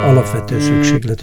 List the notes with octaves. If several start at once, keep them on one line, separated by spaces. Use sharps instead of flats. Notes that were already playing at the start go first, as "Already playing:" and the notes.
Already playing: G#2
D3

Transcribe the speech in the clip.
Alapvető szükséglet.